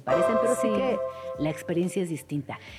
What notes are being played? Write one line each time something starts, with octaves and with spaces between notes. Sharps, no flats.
C5 E5 D6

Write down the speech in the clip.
parecen, pero sí, que la experiencia es distinta.